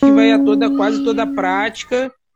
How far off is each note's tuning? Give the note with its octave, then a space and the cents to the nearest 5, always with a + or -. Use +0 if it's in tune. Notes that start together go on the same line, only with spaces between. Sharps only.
C#4 +0